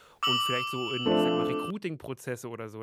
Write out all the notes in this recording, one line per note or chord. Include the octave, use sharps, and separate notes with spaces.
D6 E6 F#7
F3 A3 C4 D4